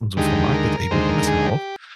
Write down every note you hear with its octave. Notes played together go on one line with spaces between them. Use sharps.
D#2 D3 G#3 D#4 G4
A#4
D#2 D3 G#3 D#4 C5
A#4
G#4
G4